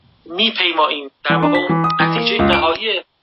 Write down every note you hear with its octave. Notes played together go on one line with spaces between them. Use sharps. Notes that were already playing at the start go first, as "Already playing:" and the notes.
E3
D4
B6
E3
D#6
E3
A#3
C#2
D7